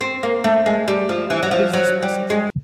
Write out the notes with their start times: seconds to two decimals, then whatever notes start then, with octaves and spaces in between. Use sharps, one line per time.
0.01 C4
0.23 A#3
0.44 A3
0.66 G#3
0.88 G3
1.09 F3
1.30 E3
1.43 F#3
1.51 F3
1.73 F#3
2.02 G3
2.30 G#3